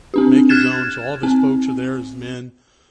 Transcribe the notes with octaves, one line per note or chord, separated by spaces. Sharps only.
C4 D4 G4
F6 F#6 G#6 A6 E7
C4